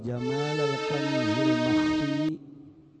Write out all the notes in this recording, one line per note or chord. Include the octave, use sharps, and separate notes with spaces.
A4
D#4